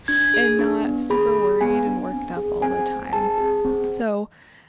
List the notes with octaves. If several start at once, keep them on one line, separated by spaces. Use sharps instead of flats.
D4 G#6
G#4
D4
B3
G#4 B5
G#4
B3 G#5
D4
C4
G#4
C4 G#5
C4
G#4 A5
G#4
C4